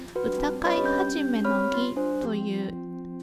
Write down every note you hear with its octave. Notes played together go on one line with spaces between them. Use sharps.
F#4 B4
B4 C#5 D#5 B5
C#4 G6
C4 C#5 B5 F6
D4 C5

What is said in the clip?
歌会始めの儀という